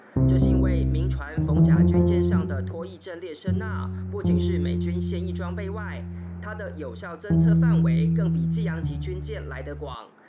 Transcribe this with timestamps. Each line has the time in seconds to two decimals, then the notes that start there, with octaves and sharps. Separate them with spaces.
0.16 C2 C3
0.42 C2 C3
1.37 D#2 D#3
1.49 D#3
1.56 E2 E3
1.76 F2 F3
1.94 F2 F3
2.33 F#2 F#3
3.47 F#2 F#3
4.24 F2 F3
7.30 E2 E3
8.83 D2 D3